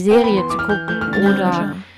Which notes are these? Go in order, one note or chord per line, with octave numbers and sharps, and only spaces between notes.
B3 G5
B5
E3
C6
E4 D6
F6
E3 G6
A3 G6
F6
D3
A6
C4 G6
D3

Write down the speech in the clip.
Serie zu gucken ja, oder, klar.